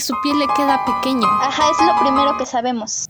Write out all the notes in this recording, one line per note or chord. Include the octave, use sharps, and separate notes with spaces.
C6 D#6
B5 D6
D6
G#5 C6
G5 B5
B5 D6
C6 D#6
B5 D6
G#5 C6
B5 D6
C6 D#6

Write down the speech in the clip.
su pie le queda pequeño. Ajá, es lo primero que sabemos.